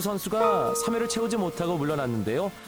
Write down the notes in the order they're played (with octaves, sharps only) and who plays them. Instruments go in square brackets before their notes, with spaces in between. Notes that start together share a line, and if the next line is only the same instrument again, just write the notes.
[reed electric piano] A#4 D#6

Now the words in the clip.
선수가 3회를 채우지 못하고 물러났는데요.